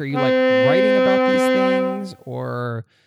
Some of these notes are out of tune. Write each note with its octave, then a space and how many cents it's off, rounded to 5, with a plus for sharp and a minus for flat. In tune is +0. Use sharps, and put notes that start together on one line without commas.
C4 -25